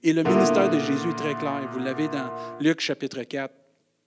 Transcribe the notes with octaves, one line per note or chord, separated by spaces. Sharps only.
A#2 D3 A#3 B3 E4